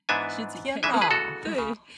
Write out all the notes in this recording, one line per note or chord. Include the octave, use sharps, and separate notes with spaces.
G#2 E3 B3 D4 E5 G#5
C#3 E3 G#3 E5 G#5
G#4 B4
F#4 A4
C#3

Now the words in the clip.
十几天呐！对，